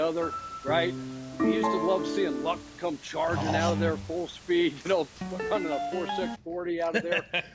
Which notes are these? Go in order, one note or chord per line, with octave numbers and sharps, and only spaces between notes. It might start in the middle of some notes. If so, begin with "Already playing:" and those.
E6
C3
A3 E4 D6 A#6
C#5 A5 C6
D4
G2
F#3
A4
D4
F5
G3
G#5
A#3